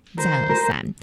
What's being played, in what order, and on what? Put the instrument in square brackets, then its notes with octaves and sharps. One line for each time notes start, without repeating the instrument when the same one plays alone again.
[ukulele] A#4 [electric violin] C5
[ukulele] A#4